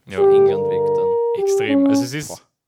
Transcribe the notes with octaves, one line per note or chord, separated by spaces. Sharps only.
G2 D3 G4
A#4
G4
C#4